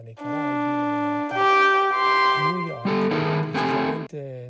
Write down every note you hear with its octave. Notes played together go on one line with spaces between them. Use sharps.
D4
G4 G5
G4 C6
G3 G4 A4
D#3 D#4 E4 G#4 A#4
A3 C4 G4 F5 G#5